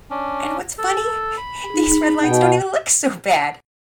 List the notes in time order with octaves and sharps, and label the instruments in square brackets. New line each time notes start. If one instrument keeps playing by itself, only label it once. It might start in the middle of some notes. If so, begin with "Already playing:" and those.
[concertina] C#4 D4
A4
B5
[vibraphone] D#4 G#4
[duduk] B2 [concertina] B3 G5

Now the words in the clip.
And what's funny? These red lines don't even look so bad.